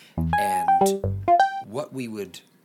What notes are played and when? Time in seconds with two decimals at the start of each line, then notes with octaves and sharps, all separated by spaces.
0.17 E2
0.33 G#5
0.68 G5
0.81 G3
1.04 G1
1.28 F4
1.40 G5